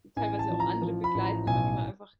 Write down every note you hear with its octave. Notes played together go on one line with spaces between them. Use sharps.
A1 G#5
A5
F3
A#5
F3
B5
A1
A#5
B1 G#5